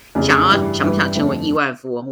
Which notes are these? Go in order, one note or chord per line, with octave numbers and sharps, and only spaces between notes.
F1 E2 C#3
G2 E3 G3
G2 E3 G3 B3
F2 D3 F3 A3 C4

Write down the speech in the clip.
想要想不想成为亿万富翁？